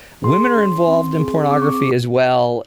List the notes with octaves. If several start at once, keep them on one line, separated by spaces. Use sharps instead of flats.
G#4 C6
C#4
C4
G#4
C4 D6
C#6
D6